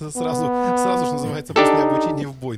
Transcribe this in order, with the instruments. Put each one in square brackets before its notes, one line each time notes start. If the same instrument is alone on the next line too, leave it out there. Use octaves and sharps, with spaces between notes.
[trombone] B3
[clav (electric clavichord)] D4 G4 A4 [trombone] D#4